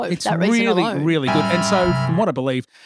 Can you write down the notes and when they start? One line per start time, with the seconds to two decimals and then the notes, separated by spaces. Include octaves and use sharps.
1.27 F#2 A2 G3 E5 G5 G#5 B5 F6
1.83 G2 C3 F#3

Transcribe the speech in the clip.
Oh, It's really, really good. And so, from what I believe,